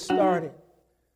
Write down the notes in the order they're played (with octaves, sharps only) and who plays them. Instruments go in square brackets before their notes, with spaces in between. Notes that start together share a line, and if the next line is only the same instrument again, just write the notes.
[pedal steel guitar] F#3 F#4 [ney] D4
[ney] D#4
[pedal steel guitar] F#3 F#4